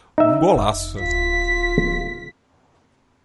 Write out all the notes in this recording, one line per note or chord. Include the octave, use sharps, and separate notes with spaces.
D#4 E5
F1
D1 B3 F4 B6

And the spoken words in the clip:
um golaço.